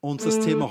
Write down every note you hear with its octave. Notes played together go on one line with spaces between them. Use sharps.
A3